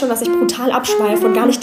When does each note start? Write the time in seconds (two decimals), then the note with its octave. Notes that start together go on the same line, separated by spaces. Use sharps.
0.24 F4
0.88 G#4
1.11 F4
1.20 F#4
1.42 C#4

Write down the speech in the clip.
schon, dass ich brutal abschweife und gar nicht